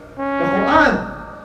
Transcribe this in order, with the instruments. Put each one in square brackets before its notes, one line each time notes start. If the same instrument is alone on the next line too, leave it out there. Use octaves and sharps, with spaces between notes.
[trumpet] C#4